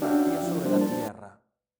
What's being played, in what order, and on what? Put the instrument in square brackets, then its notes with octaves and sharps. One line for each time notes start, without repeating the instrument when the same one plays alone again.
[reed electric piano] C#4 D4 F#4 E5 F5 G5
F3 E4
G3 A#3 D4 C5
A5